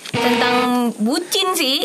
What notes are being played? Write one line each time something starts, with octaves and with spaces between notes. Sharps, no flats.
B3 A#4